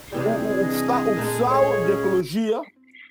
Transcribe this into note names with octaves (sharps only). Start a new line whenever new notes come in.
C3 E3 G3 G4 G#4
D4 E4 G#4 D#5
A#2 G#3 A3
G#4 C#5
C#4